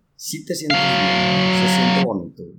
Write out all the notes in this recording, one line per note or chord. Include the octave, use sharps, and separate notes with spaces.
F#3 F5